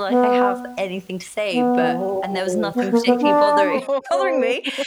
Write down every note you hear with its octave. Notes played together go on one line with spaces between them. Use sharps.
B3
B3
B3
A#3
B3
D4